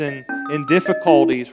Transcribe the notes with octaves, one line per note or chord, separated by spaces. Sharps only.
E5
C#4
D#6
E6
D#5
E4